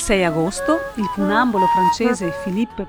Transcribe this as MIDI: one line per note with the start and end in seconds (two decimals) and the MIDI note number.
0.24 0.48 76
0.56 0.87 73
1.01 1.17 83
1.18 1.41 62
1.56 1.90 82
2.02 2.14 59
2.21 2.47 73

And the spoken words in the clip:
6 agosto il funambolo francese Philippe